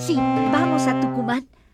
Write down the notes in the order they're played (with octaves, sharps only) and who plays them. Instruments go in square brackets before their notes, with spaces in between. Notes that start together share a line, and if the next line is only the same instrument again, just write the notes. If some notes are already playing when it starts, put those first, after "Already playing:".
Already playing: [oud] B2
[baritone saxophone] C4
[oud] D3
C3
B2
C3